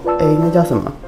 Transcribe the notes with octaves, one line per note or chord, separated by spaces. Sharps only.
F4 B4 D5 A5 E6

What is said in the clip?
哎，那叫什么？